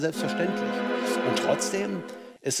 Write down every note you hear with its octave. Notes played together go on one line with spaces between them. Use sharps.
G#3 B3 C4 F4 B4 C5